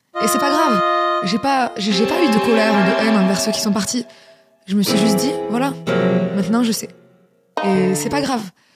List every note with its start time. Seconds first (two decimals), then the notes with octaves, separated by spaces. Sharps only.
0.15 F4 D#5
1.92 C4 G4 C#5 G#5 A5
2.74 G3 A#3 E5
4.86 E3 C4 E4 G#4 D5
5.87 C3 F3 F#3 G#3 A#3
7.57 D#4 F5
7.75 D3 A4